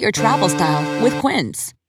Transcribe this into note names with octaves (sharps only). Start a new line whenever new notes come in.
D3 D4 C5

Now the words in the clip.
your travel style with Quince.